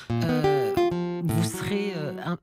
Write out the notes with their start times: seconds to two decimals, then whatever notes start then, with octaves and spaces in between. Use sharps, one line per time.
0.10 A#2
0.29 B3
0.44 G4
0.77 F4
0.91 F3
1.29 A2
1.54 F#3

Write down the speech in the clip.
euh, vous serez un-